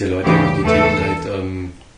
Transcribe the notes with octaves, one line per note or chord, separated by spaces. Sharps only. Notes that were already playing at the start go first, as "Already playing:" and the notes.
D2 C#3 E3 G4
E2 E3 A3 A4